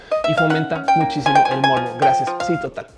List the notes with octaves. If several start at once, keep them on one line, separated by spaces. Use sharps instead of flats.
D#5
E5
F5
C#4 F#5
C#4
G5
A#3
F3 G#5
G5
G#5
F3
G#5
F3
F3 G5
F3
F5